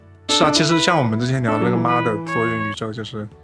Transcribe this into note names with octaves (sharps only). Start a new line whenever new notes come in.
D4 A4
D4
E4
B4
D4 A4
F#3
E3
B4
C#5